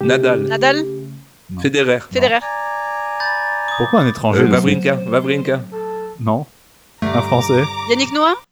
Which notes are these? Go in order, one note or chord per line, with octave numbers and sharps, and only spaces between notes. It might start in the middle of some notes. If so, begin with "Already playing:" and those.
C#3 A3 G4
D5 G#5 A#5
B5 G6 A6
D6 D#6
F#3 A3 C5
A4
G2 D3 A3 A#5 D6